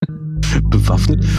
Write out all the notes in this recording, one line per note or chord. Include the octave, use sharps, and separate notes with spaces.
D#3
A1
G#2
F#3
D#3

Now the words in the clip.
bewaffnet.